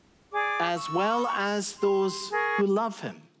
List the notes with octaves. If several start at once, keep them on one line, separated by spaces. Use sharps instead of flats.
G#4 D5 D6
C#6 E6
C6
G#4 A#4 C#6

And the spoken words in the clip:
as well as those who love him,